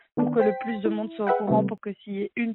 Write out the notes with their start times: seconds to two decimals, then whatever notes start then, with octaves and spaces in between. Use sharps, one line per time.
0.17 D#3 B3 D4
0.40 C5 G5 B6
0.85 E4
1.27 G#4 B4 E5 F#5 G5
1.47 C3 D#3 G3 A3 B3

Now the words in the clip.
pour que le plus de monde soit au courant, pour que s'il y ait une